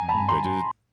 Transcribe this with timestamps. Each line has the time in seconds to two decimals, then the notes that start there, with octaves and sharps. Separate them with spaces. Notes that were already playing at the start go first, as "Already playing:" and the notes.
Already playing: G#5 A#5
0.08 A5 B5
0.28 A#5 C6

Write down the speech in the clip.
嗯对，就是